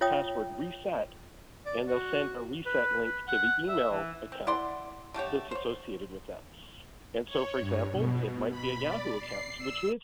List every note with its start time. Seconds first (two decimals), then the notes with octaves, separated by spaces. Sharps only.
0.01 F4 C#5 E5 G5 D#6
1.66 D5
1.85 F#4
2.66 B4
3.03 B4
3.28 F#5
3.68 E5
3.91 E3
4.32 C4
4.47 E4 D5 F#5 C6
5.14 D3 A3 G4 C#5
5.51 C5 C#5
7.26 C#5
7.59 G2
7.92 B2
8.50 B5
8.83 D5
9.18 C7
9.58 E6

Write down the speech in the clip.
password reset, and they'll send a reset link to the email account that's associated with that. And so, for example, it might be a Yahoo account, which means